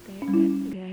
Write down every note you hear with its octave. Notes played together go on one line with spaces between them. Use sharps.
C#4
G3
E4